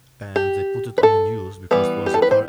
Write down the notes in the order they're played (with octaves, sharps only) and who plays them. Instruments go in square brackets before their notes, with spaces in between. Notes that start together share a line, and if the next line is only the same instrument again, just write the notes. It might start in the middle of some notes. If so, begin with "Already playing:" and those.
[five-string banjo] G4
B4
A4
E3 G3 B3 B4
G4
A4
B4
C5